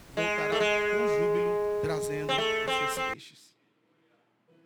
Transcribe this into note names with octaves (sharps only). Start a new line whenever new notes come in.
G#3
A3
G#3
C4
A3
C4
C4